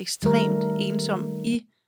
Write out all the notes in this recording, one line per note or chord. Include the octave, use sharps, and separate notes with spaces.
D#3 G3 A3 A#4